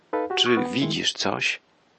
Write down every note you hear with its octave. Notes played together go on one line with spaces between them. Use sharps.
D#4 A4 B4 F5
F#4 G4
C#6 D#6 F6 F#6
B3
D#3 G#3 E4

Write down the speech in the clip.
czy widzisz coś?